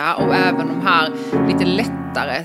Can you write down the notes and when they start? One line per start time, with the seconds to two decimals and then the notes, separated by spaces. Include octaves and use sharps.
0.18 C3 D#3 A#3 C#4 F#4
1.32 F2 C#3 A3 C#4 F#4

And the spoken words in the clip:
här. Och även de här lite lättare,